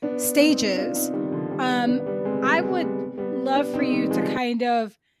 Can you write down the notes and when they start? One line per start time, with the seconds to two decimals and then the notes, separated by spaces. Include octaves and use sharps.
0.02 B3 D4
0.39 C4 D#4
0.76 D4 F4
0.95 C4 D#4
1.13 D#3 G3
1.32 D3 F3
1.51 D#3 G3
1.69 G3 B3
1.88 B3 D4
2.06 G3 B3
2.25 G#3 C4
2.43 G3 B3
2.62 G#3 C4
2.81 G3 B3
3.18 G3 B3
3.55 B3 D4
3.74 C4 D#4
3.92 D#3 G3
4.11 F3 G#3